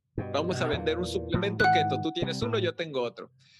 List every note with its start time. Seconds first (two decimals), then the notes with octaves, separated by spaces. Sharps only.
0.18 G2 B2
0.73 E2 A#2
1.34 A2 F3 F#3
1.60 G#2 D#3 E3 F#5 F#6
2.22 C3 G3
2.42 A2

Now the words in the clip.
Vamos a vender un suplemento keto. Tú tienes uno, yo tengo otro.